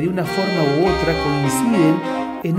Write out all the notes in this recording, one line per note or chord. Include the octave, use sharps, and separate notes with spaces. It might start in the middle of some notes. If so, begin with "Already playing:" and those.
A#3 G4
C#4
D#4 G4
C#4
C4 D#4
C#4 D#4
C4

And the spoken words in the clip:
de una forma u otra coinciden en